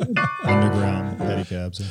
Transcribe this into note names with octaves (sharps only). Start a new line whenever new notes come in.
C#6 D6 F#6 A6 C7 D#7
F#1 C2 F#4 D5 B5 C7
C2
D3 F3 G3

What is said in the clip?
Underground pedicabs.